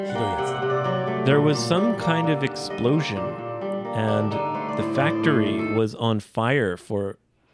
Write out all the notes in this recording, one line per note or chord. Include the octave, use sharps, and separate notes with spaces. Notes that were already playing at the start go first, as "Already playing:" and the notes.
Already playing: G3 C5
F#5
A#3 G5
C3 F#5
F#5
C3
D5
F#3 D5
A3
A#2
A#2
G3 D5
A#3
D3
D3
G3 D#5
A#3 C5
A#2 D4
A#2
G3
A#3
D3 D4
D3 D#4
A3 C5
D5
A2 C5
D5
A2
C5
A3
D#3
A4